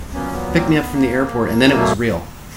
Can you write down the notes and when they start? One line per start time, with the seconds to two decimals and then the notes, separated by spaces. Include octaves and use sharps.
0.13 A#2 F#3 A#3 B3 C#4
0.33 B3
0.53 A#3 C4
0.73 B3
0.93 A#3
1.73 B2 F#3 A3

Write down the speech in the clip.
picked me up from the airport, and then it was real.